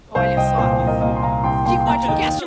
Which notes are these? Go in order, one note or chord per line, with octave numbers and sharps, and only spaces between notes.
C2 C5 F5
C2 D#5 G5
A#2 C5 F5
C5
C2
A#4 D#5
A#3 A#4 D#5
C6
C2 F5 A#5
C2 G5 C6
A#3 G5 C6
C6
A#3 F5 A#5
D#2 D#5 G5